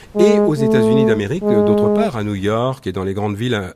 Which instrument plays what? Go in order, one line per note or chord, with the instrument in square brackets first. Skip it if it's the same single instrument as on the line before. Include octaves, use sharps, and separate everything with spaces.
[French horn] G#3
A3
G#3